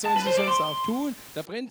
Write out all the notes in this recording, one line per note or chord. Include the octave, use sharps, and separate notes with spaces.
A5
B4
C5
D5
C6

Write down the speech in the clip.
sollen sie sonst auch tun? Da brennt